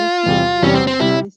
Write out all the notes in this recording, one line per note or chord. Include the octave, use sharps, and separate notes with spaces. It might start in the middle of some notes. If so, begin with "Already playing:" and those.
Already playing: F4
E2 C3 G3
E2 C3 G3 C#4
C4
C4
C3 G3 E4